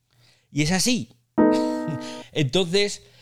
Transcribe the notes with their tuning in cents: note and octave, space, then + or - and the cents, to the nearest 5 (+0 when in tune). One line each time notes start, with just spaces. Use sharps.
B3 +0 D#4 +0 A4 +0